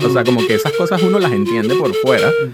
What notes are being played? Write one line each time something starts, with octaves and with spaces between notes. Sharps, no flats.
F#4
F#4
F#4
A4
A4
A#4
A4
F#4
F4
A4
F#4
F#4
A4
A4
A#4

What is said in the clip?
O sea, como que esas cosas uno las entiende por fuera,